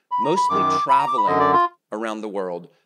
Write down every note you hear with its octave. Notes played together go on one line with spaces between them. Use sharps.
B5
A#5
B5
F#2 D#3 D6
B5
A#5
D6
B5
F#2 D3 D#5
D5
F4